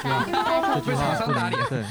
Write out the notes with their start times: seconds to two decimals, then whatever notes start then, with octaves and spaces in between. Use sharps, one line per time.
0.10 G4
0.27 F4
0.46 E4
1.01 D4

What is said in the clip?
这句话被打脸能